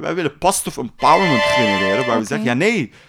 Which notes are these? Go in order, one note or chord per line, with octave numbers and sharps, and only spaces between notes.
D5 E5 A5 C6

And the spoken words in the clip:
Wij willen positive empowerment genereren, waar we zeggen, ja nee,